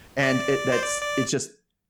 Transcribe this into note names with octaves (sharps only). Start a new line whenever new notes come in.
D5
C5
D5
D5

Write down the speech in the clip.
and it that's it's just